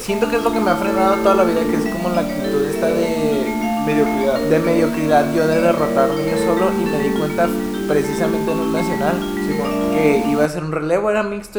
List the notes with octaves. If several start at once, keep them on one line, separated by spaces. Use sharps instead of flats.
A3 E5
D4
F4
A3
E4 C#5
E4 A4
A3
A3 G4
F4 A4
A#3
D4 A#4
G3
G3 E5
A#3 E5
D4 D5
G3 C#5
G4
E4 A4
E4
A#4
A#3 E5
D5
A#3
A3 E5
D4
F4
A3
A3 F5
D4
F4 E5
A3
A#3 C#5
D4 A#4
F4
A#3 D5
A#3 E5
C#4
D5
F4
A#3 E5
G3 E5
A#3 D5
C#5
E4
G3 A#4
E4 A#4
E4 C#5
A3 A#4
A4
A3
G3 G4
A#3
C#4 A4
G3
F4
A#3
D4
G3
E4 G4
E4 A4
A3
G4
A3
A3
C#4
E4
A3
G3
D4
F4
G3
A3 A#4
D4 D5
E5
F4 E5
A3 F5
A#3
D4